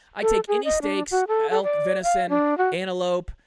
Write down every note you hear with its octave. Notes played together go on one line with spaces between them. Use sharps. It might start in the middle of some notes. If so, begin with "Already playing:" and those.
A4
G#4
D#5
D4
F#4
A4
A4
D5
F5
D4
F#4